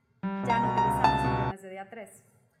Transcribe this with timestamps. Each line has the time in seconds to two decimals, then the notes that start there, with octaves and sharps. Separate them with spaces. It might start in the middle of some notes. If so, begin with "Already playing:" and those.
0.23 G3
0.43 B2
0.50 A#5
0.63 B2
0.77 A#5
0.84 C#2
1.04 C#2 A5
1.24 B2